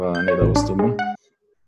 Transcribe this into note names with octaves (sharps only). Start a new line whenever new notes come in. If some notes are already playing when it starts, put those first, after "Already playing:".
G6
C#5
A1
D4
G#3
F#5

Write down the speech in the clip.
uh, Nidarosdomen.